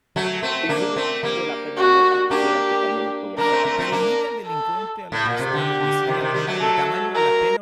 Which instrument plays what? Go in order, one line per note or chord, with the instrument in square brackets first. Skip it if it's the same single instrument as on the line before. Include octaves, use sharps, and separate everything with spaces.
[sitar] F#3 A3
A3 C4
A#3 D4
A3 C4
G3 A#3
[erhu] F#4
[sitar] A#3 D4 [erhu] G4
[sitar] A#3 D4 [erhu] A#4
[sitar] A3 C4
A3 C4
A3 C4
[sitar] A#3 D4 [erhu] A#4
[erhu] A4
[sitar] A2
A#2
C3
[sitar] D3 [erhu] G4
[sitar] D3
C3 D#3
C3 D#3
D#3 G3
F#3 A3
[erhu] A4
A#4